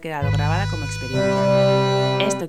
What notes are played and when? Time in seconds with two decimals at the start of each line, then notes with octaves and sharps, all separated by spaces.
0.22 G#1 B4
1.13 C3 G3